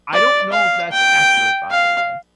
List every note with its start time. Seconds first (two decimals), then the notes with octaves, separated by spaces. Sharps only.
0.13 D5
0.52 F5
0.91 G5
1.70 F5